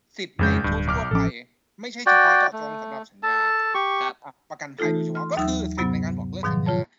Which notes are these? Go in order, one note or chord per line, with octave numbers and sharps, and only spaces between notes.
G#1 F2 C#3 G#3 G6
D1 G2
B1 D6 F6
A1 F3 C#4 A4 D6
F#4 D5 G5
A3
A4 A5
G4 C#6
E3 A3 D#4 F4 A4
C6 F6
D#2 F#3 D#4 E5 D#6 E6
G2 C3 F#3 B3
G#2 B2 D#3 F3 F#3
F4 C#5 A5